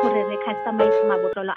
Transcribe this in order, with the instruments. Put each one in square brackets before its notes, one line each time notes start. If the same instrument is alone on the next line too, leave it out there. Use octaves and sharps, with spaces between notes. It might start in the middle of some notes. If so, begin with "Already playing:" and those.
Already playing: [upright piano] G#4 C5
A4 C#5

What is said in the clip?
gore re customize mabotlolo